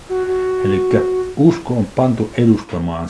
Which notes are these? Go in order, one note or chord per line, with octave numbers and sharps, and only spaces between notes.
F#4
F#4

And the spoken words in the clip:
Eli usko on pantu edustamaan